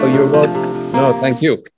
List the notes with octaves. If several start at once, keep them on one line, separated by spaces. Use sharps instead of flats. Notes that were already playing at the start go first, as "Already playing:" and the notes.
Already playing: F3 A3 D4
C3
F3
C3
F3
C3 A#3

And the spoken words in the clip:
oh, you're welcome. No, thank you.